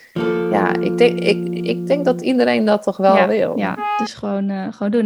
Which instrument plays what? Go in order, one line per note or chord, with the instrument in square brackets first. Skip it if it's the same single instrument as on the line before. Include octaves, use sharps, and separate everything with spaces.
[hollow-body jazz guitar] F3 A#3 A4
[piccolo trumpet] G#4